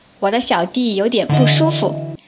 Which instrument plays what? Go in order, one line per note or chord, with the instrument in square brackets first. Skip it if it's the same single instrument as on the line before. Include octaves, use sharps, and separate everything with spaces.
[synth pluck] D3 D#5 [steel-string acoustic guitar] E3 E4 F#4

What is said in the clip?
我的小弟有点不舒服，